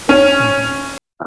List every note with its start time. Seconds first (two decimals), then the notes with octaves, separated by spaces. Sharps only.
0.09 C#4